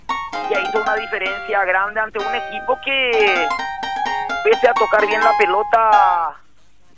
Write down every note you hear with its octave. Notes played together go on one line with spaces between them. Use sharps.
A#5 C#6
D#4 G#4 C5 F5
G5
F5
G5
F5
G5
F5
G4 C#5 F5
G4 C#5 D#5 G5
D#4 A#4 D#5 G5
G#5
D#5 G5
F5 G#5
C6
G5 A#5
G5 A#5
G#5
G#4 C#5 G5 A#5
F5
G5 A#5
A#5 C#6
D#4 G#4 C#5 C6
A#5
G#5 C6
G4 C#5 F5 G#5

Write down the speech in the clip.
ya hizo una diferencia grande ante un equipo que, pese a tocar bien la pelota,